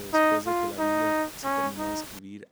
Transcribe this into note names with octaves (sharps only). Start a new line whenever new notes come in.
D#4
F4
D#4
C#4
D#4